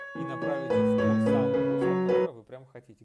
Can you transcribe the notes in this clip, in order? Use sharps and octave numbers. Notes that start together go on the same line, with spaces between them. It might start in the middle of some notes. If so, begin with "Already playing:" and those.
Already playing: C#5
E3
E3 C#5
A2 B4
A2 C#5
C#3 B4
C#3 B4
F#3 C#5
F#3 B4